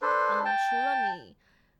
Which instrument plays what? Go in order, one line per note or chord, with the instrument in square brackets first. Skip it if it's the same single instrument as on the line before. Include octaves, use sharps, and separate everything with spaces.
[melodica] D4 A4 B4 C5
G5 A5